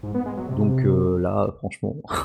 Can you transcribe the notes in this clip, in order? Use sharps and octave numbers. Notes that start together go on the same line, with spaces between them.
G#2
B3
G#3
F#3
C3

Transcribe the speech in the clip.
Donc euh, là, franchement,